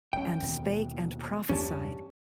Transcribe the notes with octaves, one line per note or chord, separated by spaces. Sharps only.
F#1 B2 C#4 G5
D#2 B2 E3
E2 G2 G3 C#4 G4 A5